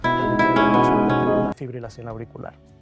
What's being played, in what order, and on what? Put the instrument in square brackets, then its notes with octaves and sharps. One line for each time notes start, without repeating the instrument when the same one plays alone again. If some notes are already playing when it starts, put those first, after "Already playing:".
[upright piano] B2 [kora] E4
[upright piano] G#3 D#4 G#4
[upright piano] B2 [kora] E4
[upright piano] G#3 D#4 G#4 [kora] C#4
[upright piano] B2 [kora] B3
[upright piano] G#3 D#4 G#4
[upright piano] B2 [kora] C#4
[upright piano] G#3 D#4 G#4